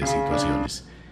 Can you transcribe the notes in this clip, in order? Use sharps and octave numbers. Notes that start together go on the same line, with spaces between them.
C#3
D4